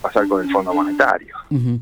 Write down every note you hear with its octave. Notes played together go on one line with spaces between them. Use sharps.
D4
C#4
D4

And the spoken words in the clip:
pasar con el Fondo Monetario.